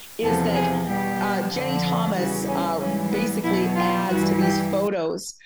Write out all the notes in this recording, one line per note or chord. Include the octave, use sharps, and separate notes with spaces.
E2 C3 F3 A4
G#4
B2 G3 G4
F2 D3 F3
E2 C#3 E3 G3 F#4
C#4
G#2 E3 G3 C#4
B3
E2 B2 F#3 E4
F4
G2 E3 G3 F#4
G4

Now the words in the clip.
is that uh, Ginni Thomas uh, basically adds to these photos